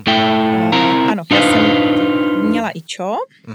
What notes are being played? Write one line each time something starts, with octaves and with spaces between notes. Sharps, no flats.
A3 E4 A4 E5 G5
C4 E4 A#4 A#5
D4 D#4 F4 B4 C5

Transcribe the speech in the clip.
Uh, ano, já jsem Je to tak? měla ičo, Mhm.